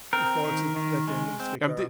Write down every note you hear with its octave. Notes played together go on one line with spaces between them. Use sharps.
C4 A#4
D#3
D#3
G#3
C4